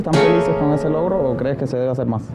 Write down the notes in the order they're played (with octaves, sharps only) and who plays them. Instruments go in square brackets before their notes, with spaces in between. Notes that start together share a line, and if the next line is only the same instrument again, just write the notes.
[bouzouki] C#3 A#3 C#4 [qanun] A3 G#4 C#6